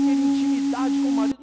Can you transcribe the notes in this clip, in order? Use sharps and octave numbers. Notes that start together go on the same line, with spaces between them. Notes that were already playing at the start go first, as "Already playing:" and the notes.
Already playing: C#4
C#4